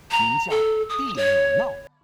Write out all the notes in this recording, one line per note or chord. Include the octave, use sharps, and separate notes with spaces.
A#5
A4
D#6
C#5